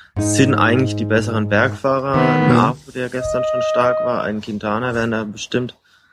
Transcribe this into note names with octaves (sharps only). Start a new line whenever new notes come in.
G#2 D#4
D#3 B3
D#5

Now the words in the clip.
sind eigentlich die besseren Bergfahrer. Ein Mhm. Der gestern schon stark war, ein Quintana werden da bestimmt